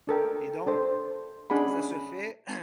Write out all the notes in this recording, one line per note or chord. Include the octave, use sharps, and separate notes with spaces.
D4 A4 A#4 G5
D4 A4 C5
C#4 D4 G#4 F#5 B5